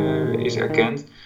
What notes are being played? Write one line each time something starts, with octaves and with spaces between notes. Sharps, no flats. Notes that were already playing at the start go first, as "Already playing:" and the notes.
Already playing: G#2 D#3 G#3
A#2
D#3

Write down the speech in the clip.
is erkend.